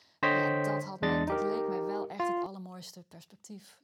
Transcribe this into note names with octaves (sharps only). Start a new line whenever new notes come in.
D3 C5 C#5 D#5 G5 B6
E2 G#3 D4 D#5 A6
D#4 G4 A#4
F4